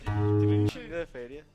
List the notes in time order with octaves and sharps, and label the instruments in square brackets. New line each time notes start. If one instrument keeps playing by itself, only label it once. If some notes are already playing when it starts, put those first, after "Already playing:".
[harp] G#2